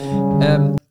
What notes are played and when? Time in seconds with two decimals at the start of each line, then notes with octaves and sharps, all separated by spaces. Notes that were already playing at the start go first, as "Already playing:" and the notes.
Already playing: C#3
0.12 G3
0.31 D3
0.50 D3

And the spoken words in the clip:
Um,